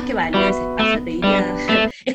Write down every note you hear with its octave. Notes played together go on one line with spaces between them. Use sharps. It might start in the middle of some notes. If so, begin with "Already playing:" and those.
Already playing: B3
G3 F#4 B4 E5
A3 B3
G3 D4 G4 B4
A3 B3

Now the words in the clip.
que válido ese espacio, te diría. Es